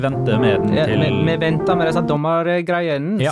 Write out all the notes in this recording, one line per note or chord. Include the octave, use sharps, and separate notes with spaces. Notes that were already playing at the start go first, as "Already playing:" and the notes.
C3 F4
A3
G4
E3 F4
D2
C3 E4
A3
E3
D2
G4
E3 F4
A#3